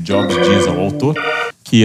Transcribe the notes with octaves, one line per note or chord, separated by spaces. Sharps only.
C4 D4 F4 A#6
F3 B3 B4 C#5 D5 G6
D3
A#4 D#5 F5 F#5 D6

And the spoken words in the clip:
Jobs diz ao autor que